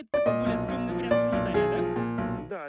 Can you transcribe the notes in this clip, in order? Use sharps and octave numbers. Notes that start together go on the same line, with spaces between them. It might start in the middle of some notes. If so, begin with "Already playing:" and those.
D5
A#2 D#5
B1
B1
F3
A#2 D5
B1
B1 G#4
F3
A#2
B1